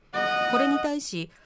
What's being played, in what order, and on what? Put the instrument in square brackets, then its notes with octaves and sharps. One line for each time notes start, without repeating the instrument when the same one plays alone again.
[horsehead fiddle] D#5 [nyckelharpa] F#5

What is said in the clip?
これに対し